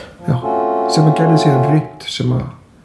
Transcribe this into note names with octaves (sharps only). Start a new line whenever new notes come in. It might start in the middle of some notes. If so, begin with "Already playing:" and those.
F3
A3 C4 C#4 F4 F#4 A4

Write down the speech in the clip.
Já, sem að gerði síðan Ripped sem að